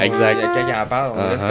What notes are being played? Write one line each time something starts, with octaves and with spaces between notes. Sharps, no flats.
G4
F4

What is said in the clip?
Exact. Il y a quelqu'un qui en parle. On reste Uh-huh.